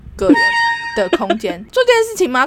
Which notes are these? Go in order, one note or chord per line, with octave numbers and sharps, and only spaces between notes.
A#5
A#5